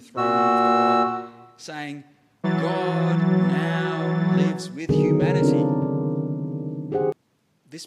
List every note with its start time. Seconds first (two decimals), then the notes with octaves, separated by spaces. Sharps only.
0.17 A#2 F#4 E6
2.44 E3 F#3 A6
4.89 D3 D#3 F#3 B3 G#4 A#4
5.20 C#3 F#3 E4 A#4 C#5
5.40 C4 D4 D#4 F4
5.82 D#3
6.91 D#3 G4 G#4 C5 F#5